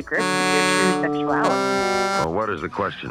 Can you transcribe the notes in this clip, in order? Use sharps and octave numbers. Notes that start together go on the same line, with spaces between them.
D3 F#3
F#3
C3 G3
B2